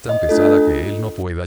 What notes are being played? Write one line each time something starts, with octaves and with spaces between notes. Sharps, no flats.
D#5
A3 D4 F4 A4